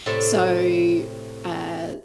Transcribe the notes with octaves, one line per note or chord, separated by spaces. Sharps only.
A2 C3 C4 A4 D5 E5